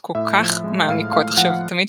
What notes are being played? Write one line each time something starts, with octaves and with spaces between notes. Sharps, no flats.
A2 E5
F3
G#3
A2 F5
A2 F5
F3 F#5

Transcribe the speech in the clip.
כל כך מעמיקות. עכשיו, תמיד